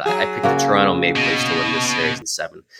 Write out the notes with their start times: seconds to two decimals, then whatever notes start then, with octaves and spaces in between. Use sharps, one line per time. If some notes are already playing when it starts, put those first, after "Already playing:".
0.06 F#3 G#4
0.43 C#3 A#3 F#4
1.16 B2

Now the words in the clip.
I, I picked the Toronto Maple Leafs to win this series in seven,